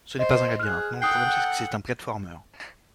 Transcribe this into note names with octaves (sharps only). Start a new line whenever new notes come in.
C5 D#5
G#4 F6 F#6
A4 F#5 G5 D#6 F#6 C7